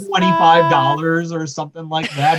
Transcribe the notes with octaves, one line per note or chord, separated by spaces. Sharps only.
E4